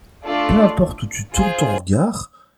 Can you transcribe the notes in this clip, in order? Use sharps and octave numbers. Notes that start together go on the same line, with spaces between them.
A3 D4 F4 A4 D5
F4 G#4 C5